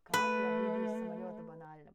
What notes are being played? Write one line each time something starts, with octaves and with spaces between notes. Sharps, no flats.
A3 B4